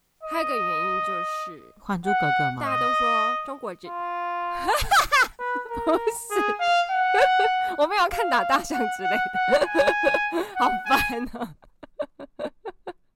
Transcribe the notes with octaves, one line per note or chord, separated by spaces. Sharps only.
D#5
F#5
D#5
F4
B4
A#4
G#4
F5
F#5
F5
F#5
F#5
F#5
G#5
F#5
G#5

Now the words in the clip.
还有一个原因就是《还珠格格》吗？大家都说中国这，不是，我没有看打大象之类的，好烦啊！